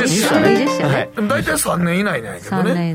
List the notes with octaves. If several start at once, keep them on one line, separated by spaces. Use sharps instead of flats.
D4
D#4
G4
D4
C5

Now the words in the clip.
20社ね。20社ね。大体3年以内なんやけどね。